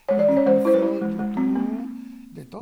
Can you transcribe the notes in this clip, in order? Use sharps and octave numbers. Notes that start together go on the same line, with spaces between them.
G#3 C#5
D5
C#4
C#5
G#3 C5
E4 C5
B4
E4
G#3
G#3
C4
A#3